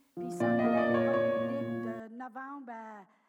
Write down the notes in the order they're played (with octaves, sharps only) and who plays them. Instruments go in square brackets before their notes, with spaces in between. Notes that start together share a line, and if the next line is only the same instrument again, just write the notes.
[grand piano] F3
[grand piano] A#2 [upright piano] D5
[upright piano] D#5
[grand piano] A#3
[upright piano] D#5
D5
[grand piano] A#2
[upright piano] C#5
[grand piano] A#2 [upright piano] C#5
[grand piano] A#2
A#2